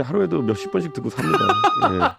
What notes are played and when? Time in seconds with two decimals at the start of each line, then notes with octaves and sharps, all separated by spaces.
0.20 G4
1.26 D#6